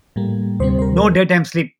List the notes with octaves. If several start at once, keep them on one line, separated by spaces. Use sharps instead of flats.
A2 G3 A#3
D2 C3 G3 C4 C5
C5
A#4
A#4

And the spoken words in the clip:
நோ டே டைம் ஸ்லீப்.